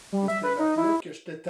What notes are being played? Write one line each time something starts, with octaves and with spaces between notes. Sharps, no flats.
G3
E5
B4
D#4
E4